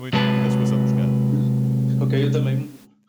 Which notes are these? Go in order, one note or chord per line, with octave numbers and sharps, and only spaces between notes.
C3 F#3 G#3 B4 A5